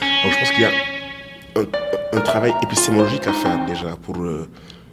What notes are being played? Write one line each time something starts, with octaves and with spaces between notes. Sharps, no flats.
C#4
D5
A#4
E5
A#5
F4
C5
D#4
C4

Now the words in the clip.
Donc je pense qu'il y a un, travail épistémologique à faire déjà pour euh,